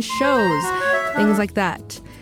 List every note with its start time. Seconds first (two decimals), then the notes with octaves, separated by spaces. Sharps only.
0.10 C6
0.23 C5
0.38 A#5
0.50 C6
0.63 F#4
0.81 C#5
0.93 E5
1.15 D4
1.28 A4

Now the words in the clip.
shows, things like that.